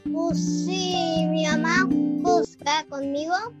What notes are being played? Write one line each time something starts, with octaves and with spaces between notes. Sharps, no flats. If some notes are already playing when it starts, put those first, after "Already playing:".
D4
F3
D4
F#5
F3
A#3
C4
D4
A4